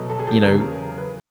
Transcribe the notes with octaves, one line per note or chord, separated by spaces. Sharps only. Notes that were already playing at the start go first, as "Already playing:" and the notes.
Already playing: B2 F#3 A3
A4
G#4
G4 A4
E2 C#3 F#3 G#4 A#4
B4